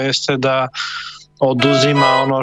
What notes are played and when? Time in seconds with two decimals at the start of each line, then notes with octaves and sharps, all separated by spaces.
1.60 E4 F4 E5
1.96 G#4 B4 D#5 B5